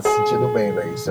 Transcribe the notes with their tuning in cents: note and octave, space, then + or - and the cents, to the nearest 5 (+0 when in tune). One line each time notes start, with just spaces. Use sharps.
G#4 +30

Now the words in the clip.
se sentindo bem, velho. Isso